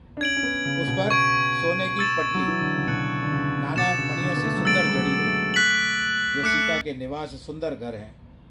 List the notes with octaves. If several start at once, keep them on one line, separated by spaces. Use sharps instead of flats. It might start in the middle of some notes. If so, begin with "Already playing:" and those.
D4
C#4 G#6 D7 F#7
C#4
B3
C#3
B2
C#6 G#6 D7
E6 A6 E7
F#3
E3
D3
C#3
B2 F#6 C#7 F#7
D3
C#3
B2 D6 A6 C#7 E7
C#3
D3
B3
A3
F#3
G#3 E6 A6 D7 F#7
G#3
F#3
A3
F#6 B6 F#7
A3 D6 F#6 C#7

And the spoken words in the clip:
उस पर सोने की पटली, नाना मणियों से सुंदर जड़ी हुई है, जो सीता के निवास सुंदर घर हैं।